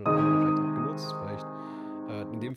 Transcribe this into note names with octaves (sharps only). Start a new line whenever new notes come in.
C3 D#3 G#3 D#4 D#6